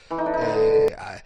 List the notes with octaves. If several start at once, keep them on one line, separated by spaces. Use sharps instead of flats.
E3
D#4
D4
D#4
D3